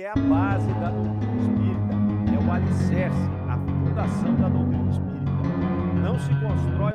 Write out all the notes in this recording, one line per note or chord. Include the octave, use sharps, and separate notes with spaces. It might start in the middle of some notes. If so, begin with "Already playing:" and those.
G#2 C#4
G#2
G#2
G#2
G#2
G#2
G#2 B3
G#2
G#2
G#2
G#2
G#2
F#2 A#3
A#3
C#3
F#3
F#2 F3
C#3 F#3
F#2
F#2
C#3
C#3
F#2
C#3 F3
F#3
F#2
G#3
C#3 A#3
F#2 B3
C#3
F#2
C#3
C#3
F#2
F#2 F3
F#2
F#2
C#3
C#3
C#3
F2
C#3